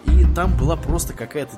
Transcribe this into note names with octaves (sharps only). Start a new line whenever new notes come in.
C2
F4
A#1
D3
C3